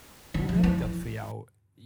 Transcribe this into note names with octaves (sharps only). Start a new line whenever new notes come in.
D3
F3
E3